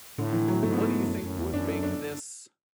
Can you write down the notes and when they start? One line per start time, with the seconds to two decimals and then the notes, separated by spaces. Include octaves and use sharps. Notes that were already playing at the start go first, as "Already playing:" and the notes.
0.18 A2 D3
0.33 E3
0.48 F#3
0.63 G#2 A3
0.72 B3
0.81 A3
1.07 F#2
1.23 F#2
1.38 E2
1.53 F#2 D4
1.68 A4
1.83 D4